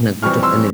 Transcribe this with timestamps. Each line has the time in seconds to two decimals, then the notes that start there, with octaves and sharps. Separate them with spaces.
0.23 F2 E3 G3 C4 C#6 F6
0.43 C6 E6